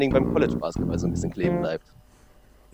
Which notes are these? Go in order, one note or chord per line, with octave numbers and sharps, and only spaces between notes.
A#1 D#2
E1 F2
D2 F3